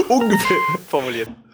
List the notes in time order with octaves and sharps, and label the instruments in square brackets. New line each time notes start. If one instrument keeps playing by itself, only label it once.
[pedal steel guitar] A#4
A#5
C6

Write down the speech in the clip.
ungefähr. formuliert.